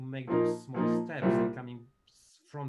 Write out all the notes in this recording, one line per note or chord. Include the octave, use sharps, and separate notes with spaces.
A#2 F3 A#3 D#4
A#2 F3 A#3 D#4
C2 A#2 G3 C4